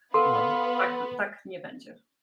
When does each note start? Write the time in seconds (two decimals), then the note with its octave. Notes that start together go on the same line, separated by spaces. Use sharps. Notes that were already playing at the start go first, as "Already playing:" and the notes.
0.14 B3 A4 A#4 F5 C6